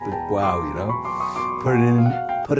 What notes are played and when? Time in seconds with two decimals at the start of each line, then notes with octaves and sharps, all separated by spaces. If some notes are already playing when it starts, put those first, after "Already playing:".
Already playing: E2 B2 G#5 A#5 B5
0.12 E2 G5 A5
0.43 F#3 C6 D6
0.74 B2
0.89 B5 C#6
1.05 F#3 C6 D6
1.20 C#6 D#6
1.36 B2 C6 D6
1.67 B2 F#5 G#5
1.98 B2 F5
2.06 F#5
2.13 F5
2.29 F5 G5